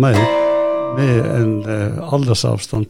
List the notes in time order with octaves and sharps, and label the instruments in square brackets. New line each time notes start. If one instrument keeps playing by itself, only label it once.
[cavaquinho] E4 C5 D5 A#5